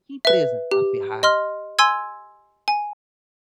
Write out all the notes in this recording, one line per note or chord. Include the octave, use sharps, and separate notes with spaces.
B4 E5
G4
D#5 C6 F6
G#5 C6 E6 G#6
G#5